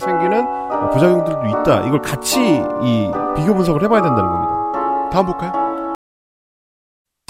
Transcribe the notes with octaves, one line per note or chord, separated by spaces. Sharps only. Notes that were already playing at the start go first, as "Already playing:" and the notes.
Already playing: C#4 F#4 B4 E5
D4 G4 A#4 D#5
A#3 D4 F#4 A4
G3 A#3 D4 F4
B3 D4 G4 B4
E4 G#4 C#5
C#4 F4 A4
C#4 E4 A4